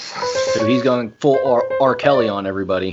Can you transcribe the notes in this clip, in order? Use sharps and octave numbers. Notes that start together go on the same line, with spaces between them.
B4
C5
C5
C#5
C5
B4
C5
C5
B4
D#5
D5
C#5